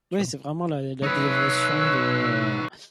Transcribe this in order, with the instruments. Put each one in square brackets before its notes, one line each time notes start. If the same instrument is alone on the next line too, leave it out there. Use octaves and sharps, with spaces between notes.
[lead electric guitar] D#4 B4 [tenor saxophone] C#5 [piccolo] E6 [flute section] F#6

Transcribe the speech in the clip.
Oui, c'est vraiment la, la dévotion de.